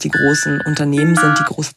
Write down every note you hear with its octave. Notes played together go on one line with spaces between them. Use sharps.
F#6 G#6 A6
D#4
F5 D6 F6 F#6 G#6